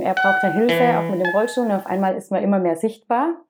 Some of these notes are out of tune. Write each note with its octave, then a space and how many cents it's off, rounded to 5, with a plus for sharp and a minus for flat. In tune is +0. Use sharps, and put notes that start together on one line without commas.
F#5 +25
E3 +15
A5 -45